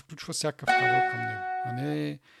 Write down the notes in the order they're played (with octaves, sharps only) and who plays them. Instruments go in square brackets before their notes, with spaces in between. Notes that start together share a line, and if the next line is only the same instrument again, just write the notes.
[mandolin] F#4 F#5